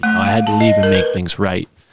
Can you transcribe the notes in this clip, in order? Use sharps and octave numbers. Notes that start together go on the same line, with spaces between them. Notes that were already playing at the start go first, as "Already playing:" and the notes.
A3
F5
A5
D#5
A#4
B4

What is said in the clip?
You know, I had to leave and make things right.